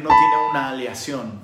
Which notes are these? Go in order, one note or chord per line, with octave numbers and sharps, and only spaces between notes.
A5 B5